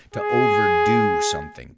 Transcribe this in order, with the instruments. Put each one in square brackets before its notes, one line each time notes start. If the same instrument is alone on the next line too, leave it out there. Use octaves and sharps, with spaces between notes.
[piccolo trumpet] G#4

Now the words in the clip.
To overdo something.